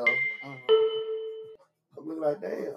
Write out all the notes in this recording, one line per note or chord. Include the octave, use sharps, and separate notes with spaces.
C7
A4